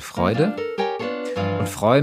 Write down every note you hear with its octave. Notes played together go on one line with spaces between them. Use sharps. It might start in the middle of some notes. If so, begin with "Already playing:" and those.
A#3
G3 D4 F4
A4 A#4
G4 A#4 C#5 G5 G#5
B3 D4 F4 A4 C#5
G2 E3 F3 F4